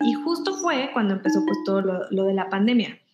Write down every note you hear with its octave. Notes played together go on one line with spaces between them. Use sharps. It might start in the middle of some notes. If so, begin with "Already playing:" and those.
D4
D#4
F4